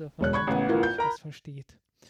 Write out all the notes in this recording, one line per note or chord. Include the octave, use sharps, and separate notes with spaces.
E1 C#5 F#6
B5 C#6 G#6
A1 C#3 B3
E4 F4 A#4
G6
A#4 A#5 B5